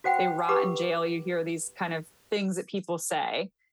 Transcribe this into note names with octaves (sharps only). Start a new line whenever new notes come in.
F#4 C5 F#5 G5 B5
G4 B4 B5 D6